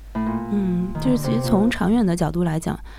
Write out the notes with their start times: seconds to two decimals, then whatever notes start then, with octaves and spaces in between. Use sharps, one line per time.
0.15 A2
0.26 A#2
0.95 D#3
1.04 D3
1.24 C3
1.44 A#2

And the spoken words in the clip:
嗯，就是其实从长远的角度来讲，